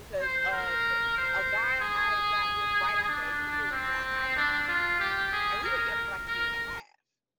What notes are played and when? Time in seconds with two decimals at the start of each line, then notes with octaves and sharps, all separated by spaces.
0.20 C5
0.52 A#4
1.17 C5
1.80 G#4
3.08 D4
3.71 C4
4.37 D4
4.68 F4
5.00 G4
5.32 G#4
5.64 A#4
6.28 A#4